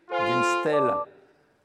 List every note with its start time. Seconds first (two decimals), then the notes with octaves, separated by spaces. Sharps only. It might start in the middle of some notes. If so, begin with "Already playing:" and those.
0.10 F4 A4 C5 G#5
0.69 B4 D5 A5 D6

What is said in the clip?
d'une stèle